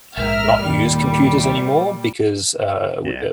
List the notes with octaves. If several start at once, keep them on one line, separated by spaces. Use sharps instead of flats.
A#1 G#2 A#4 E5 F6
D#2 A#2 D#3 G3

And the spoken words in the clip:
not use computers anymore because uh, Yeah.